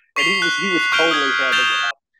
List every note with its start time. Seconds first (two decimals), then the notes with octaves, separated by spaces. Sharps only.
0.16 C#6 B6 C7 F7 G7
0.42 F#6
0.92 C#6 F6 G6 D7 F7 G7
1.11 D#6 G#6
1.52 G6 A6 E7 F7 G7